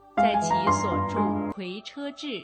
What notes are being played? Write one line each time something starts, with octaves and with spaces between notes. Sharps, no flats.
G#3 F5
G#5
E3
A#5
G2 C6
G2
G#3